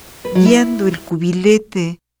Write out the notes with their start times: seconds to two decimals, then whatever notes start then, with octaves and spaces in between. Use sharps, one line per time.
0.25 B4
0.35 F#3
0.46 E4